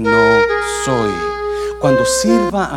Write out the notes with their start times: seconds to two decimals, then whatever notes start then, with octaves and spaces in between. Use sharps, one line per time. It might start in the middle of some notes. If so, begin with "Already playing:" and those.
0.04 A#4
0.48 G#4
1.82 C5
2.26 F4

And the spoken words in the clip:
no soy. Cuando sirva